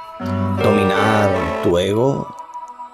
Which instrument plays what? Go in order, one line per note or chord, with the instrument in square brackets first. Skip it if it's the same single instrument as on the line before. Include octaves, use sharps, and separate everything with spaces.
[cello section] G2 [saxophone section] F#3 [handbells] B3
[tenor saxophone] F#3 [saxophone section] G4 [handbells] A#4 D5
[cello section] C#4 C#5 [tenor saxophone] A4 [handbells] D5
[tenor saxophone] A3 [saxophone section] C4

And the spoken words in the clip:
dominar tu ego,